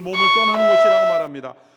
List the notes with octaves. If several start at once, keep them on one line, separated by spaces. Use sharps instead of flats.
C#6
E5